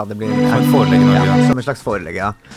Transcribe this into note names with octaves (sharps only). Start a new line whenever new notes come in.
D3 B3 B5
F#5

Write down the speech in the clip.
da. Det blir en, Som et forelegg i Norge, ja, da. Som et slags forelegg, ja.